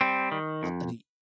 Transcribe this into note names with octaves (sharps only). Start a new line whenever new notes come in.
G3 C4
D#3
F2